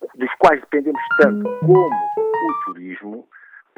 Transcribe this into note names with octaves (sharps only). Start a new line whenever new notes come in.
A#5
F6
G#3
B4
D#3
B5
G#5
A4
A#5
D6